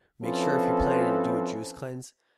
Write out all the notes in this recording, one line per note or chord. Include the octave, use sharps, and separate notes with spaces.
F3 C4 C#4 E4 A4 B4